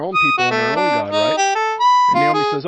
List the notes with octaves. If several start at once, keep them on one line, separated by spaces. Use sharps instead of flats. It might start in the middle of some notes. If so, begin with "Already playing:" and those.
D#6
F#4
A3
D4
D#4
G4
A4
B5
F4
G#4